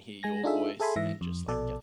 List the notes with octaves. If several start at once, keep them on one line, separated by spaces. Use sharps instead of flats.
G#3 G#5 A#6
D4 D#4 F4 G#4 A4 E5
G#4 A4 E5 G#5 B5 C6
G#2 E3 E5 A#6
F2
A#1 B2 A4 D5